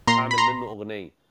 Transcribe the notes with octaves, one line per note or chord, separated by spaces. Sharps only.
A#2 A#5 C6
B5
A#5 C6